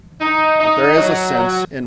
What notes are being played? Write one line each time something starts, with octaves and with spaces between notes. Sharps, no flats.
D#4
D#4
F#3
F#3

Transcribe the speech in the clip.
But there is a sense in